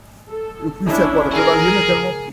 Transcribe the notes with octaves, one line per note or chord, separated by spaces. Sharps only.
A4
C#4 D4 E4
G#4 A#4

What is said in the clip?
eu conheci a Cora Coralina, que era uma,